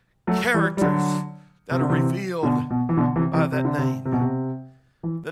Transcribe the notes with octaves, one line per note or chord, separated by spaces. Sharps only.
F#3 A3
E3 G3
G3
D3 F#3
C3
D3
C3 E3
B2 D3
B2
E3
B2 D3
C3 E3
C3 E3
C3
D3
C3
C3
B2
C3
E3